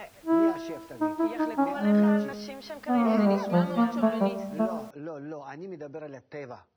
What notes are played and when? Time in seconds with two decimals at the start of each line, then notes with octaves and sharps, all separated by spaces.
0.26 E4
1.01 D#4
1.19 E4
1.39 D#4
1.58 C#4
1.76 G#3
2.88 B3
2.98 A#3
3.07 A3
3.17 G#3
3.27 G3
3.52 F3
3.77 A#3
4.02 A3
4.21 G3
4.59 A3